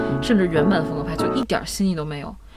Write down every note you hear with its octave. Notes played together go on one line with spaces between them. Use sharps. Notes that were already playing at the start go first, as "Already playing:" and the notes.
Already playing: B2 A3 C#4 E4 F#6
B2 A3 C#4 E4
B2 F#3 A3 D#4 E6